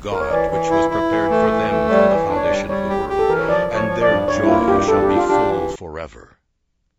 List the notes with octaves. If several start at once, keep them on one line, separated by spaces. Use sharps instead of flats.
A#4
C#5
E3 D5
E3
E4
E4
E3
A3
E3
A3
G3 C#5
E3
D4
C#5
D5
G3
G3 C#5
G4
G4
A4
E3 A#4
C#5
F3 D5
F3
C#5
F3
D5
G2
G2 C#5
E4
A#3 F4
G2 G4
G2 A4
G4
D4
F4
D4 G4
E3